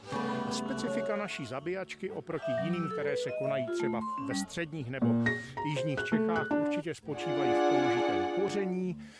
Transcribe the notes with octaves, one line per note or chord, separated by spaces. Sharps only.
C#3 G3 A3 B3
C#5
E5
F#3
E6
A4
B4
D#5
E5
F4
A3
C6
C#4
G3
A#2
A#6
A#5
C5
F#6
A3
F#6
D4
D4 F4 G#4 D5 F#5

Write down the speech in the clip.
Specifika naší zabíjačky oproti jiným, které se konají třeba ve středních nebo jižních Čechách, určitě spočívají v použitém koření,